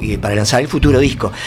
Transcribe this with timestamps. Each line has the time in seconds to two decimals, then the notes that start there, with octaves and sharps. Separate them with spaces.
0.02 F#2
0.12 G#2
0.82 G#2
1.05 F#2